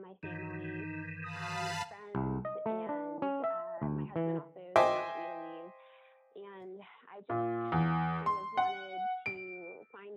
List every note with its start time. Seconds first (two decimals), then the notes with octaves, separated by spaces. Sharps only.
0.23 G2 D#3 E3 D#4
1.24 F5 A5 B5 D#6
2.15 C2
2.45 D#5
2.66 A3
2.89 D4
3.22 C#4
3.44 E5
3.82 D2
4.16 E3
4.76 C5 D#5 E5 G5 G#5 D6
7.30 A#2
7.72 E2
8.26 C6
8.57 F#5
9.26 D7